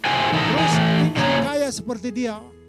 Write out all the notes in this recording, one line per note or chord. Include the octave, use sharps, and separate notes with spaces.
E4 F#4 A4 C5 G5 G#5
E3 D#4 E4 A4 A#4 A5
E3 F3 G#4 G5 G#5
E3 A3
C#3 F3 A#3 C#5 A#5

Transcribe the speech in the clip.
Terus ingin kaya seperti dia,